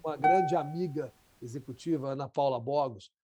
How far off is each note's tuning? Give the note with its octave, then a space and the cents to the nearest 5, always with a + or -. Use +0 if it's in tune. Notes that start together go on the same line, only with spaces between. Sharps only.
F#5 +45